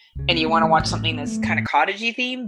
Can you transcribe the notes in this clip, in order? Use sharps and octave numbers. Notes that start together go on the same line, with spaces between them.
C#2 C#3
B3
A3
E3
A1 A2 F#3
B3
A3
A2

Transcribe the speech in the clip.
and you want to watch something that's kind of cottagey theme.